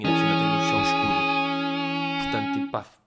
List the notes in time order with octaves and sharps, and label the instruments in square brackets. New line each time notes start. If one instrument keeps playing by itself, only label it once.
[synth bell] E3 E4 [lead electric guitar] C#4 [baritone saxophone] G#4